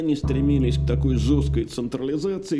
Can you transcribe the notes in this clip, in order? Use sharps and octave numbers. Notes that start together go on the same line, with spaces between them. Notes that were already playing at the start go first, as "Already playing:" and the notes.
C#2 E3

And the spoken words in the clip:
не стремились к такой жесткой централизации,